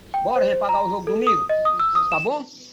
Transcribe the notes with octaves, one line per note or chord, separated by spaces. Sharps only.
G5
C5
A#5
A4
D#6
D#5
D#6
E6
D#6
E7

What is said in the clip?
Bora vir pagar o jogo domingo? Tá bom?